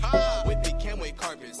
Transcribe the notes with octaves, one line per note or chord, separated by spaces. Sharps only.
E5